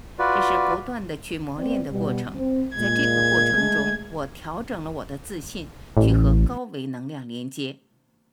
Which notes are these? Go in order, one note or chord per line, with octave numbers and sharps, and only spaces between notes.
F4 F#4 B4 D5
B3 C4 D5
B2 G3
C4
A#2 G#3 G#6
G#3 A3
A1